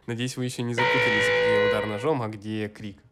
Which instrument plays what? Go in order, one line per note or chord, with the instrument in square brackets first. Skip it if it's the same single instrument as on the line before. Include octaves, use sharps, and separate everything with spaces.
[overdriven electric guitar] B4 A#5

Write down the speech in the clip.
Надеюсь, вы еще не запутались, где удар ножом, а где крик.